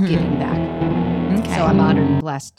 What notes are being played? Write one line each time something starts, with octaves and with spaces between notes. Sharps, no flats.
E2 B2 F3
E3
E3
E2 B2 F3
F#2 C#3 G3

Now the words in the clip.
Mhm. giving back. okay, So I'm honored and blessed